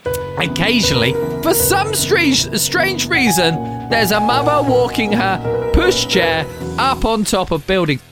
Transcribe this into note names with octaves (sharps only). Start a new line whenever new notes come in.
F#1 B4
F#2 E3 B3
F#1 B4
A#4
A#4
F#2 E3 B3
A#4
F#1 B4
F#2 E3 B3
F#1
F#2 E3 B3
B1 F#5
G#5
F#5
A#2 A#3 C#4
B1 G#5
G#5
A#2 A#3 C#4
F#5
B1 A#4
A#2 A#3 C#4
B1 A#4
B4
A#4
A#2 A#3 C#4 B4
A#4
E1 B4
E2 C#3 F#3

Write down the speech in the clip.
Occasionally, for some strange, strange reason, there's a mother walking her pushchair up on top of buildings.